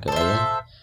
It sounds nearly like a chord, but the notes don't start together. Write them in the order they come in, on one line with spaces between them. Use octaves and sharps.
A4 C5 E5 F4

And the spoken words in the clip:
que vayan